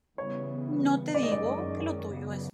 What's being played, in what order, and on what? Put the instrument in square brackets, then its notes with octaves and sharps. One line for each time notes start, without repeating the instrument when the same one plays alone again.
[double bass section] C#3 E3 G3 B3 [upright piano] C#5
[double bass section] F#2 D#3 G#3 C#4 [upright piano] D5
[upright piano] D#5
D5
[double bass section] C#3 F#3 B3